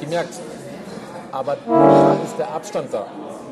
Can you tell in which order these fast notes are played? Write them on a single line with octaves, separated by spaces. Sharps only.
A#3 E4 D3 C#4 G3